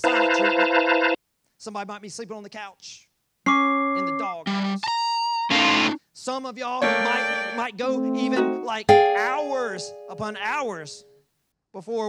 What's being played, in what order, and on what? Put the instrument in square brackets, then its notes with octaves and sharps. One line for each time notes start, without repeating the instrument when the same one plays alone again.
[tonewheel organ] E4 B4 C5 F5 A5 A#5
[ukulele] C#4 [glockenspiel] D6 C7
[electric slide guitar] G3
A5 A#5
[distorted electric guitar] A2 F4 [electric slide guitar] C#4 D#4
[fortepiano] A3 A#3 C#5 [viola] D5 G5
[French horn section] A3 C4
[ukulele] D#4 F#4
[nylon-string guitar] G#4 D5 F5 G5